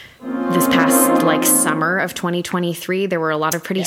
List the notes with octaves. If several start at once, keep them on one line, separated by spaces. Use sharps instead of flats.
F3 A#3 C4 C#4 D#4 F4